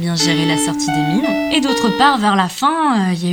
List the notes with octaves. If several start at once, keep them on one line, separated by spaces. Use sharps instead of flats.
D4 A4
F#5
E5
A#4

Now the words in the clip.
bien géré la sortie des mines, et d'autre part, vers la fin, euh, il y